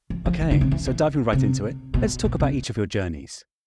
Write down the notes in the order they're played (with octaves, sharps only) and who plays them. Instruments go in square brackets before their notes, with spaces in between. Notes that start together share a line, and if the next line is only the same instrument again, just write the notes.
[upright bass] F3
F3
E3
D3
C3
E3
E3
C3
B2
B2
C3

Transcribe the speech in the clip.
Okay, so diving right into it, let's talk about each of your journeys.